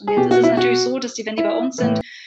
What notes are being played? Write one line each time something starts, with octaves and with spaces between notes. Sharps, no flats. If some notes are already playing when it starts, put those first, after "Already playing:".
G#4
B2 G4
F#4
E4
F#4
E4
A2 E3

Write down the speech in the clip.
Und jetzt ist es natürlich so, dass die, wenn die bei uns sind,